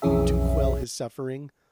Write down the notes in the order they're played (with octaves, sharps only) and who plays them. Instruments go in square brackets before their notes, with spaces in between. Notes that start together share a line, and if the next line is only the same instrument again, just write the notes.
[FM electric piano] B1 F2 E3 C#4 G#4 E5